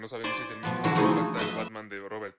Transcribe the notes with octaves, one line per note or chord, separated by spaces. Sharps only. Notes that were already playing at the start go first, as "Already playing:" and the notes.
C5 D5 G#5
B2 F3 B3
D3 E3 G3 C#4 E4 F#4
C#3 F3 A3 D#4 G#4
B4 D#5 E5